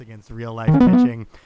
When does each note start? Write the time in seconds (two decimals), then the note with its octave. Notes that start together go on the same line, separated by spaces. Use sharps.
0.68 D#3
0.74 C#4
0.80 B3
0.87 F#3
0.93 B3